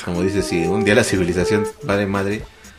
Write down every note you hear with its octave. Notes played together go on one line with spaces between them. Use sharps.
D#4
G4
A2
A4